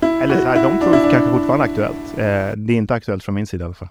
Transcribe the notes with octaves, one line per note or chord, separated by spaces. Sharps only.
E4
F#4
E4
D4
E4
D4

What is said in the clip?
Eller så här, de tror kanske fortfarande aktuellt. Eh, det är inte aktuellt från min sida i alla fall.